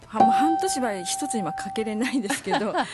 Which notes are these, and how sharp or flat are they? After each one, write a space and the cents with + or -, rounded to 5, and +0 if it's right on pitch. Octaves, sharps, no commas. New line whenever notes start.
G5 -15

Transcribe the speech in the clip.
はまあ半年は一つにはかけれないですけど